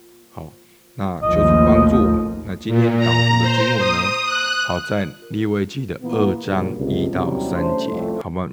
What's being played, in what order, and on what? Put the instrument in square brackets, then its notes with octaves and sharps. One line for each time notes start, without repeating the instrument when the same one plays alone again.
[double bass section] A1 D#2 F3 [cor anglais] D#5
[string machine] A#2
A#5
C5
D#6
F#6
[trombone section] A#2 E3 A#3 B3
G2 A#2 C#3 F#3 G3
C#2 C3
E2 C3 F#3 G3 C#4
A3 C#4 D4 C5
C2 F2 A3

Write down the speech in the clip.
好，那求主帮助我们。那今天导读的经文呢？好，在利未记的二章一到三节，好吗？